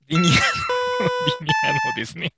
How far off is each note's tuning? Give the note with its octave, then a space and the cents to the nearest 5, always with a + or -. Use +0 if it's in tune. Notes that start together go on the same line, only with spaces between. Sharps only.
E6 +35
B4 +10
A5 -10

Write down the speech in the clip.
リニアの、リニアのですね。